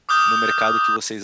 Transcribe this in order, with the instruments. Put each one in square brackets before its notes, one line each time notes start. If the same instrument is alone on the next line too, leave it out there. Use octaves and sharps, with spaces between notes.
[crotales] D6 D#6 F6 G6